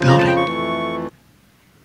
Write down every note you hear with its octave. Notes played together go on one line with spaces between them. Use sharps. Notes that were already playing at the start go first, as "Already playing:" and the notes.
Already playing: F2 C#3 F3
A#5
A5
G5
C#6
F2 E3 A3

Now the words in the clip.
building.